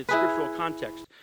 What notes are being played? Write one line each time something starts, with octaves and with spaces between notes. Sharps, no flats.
E4 G#4 B4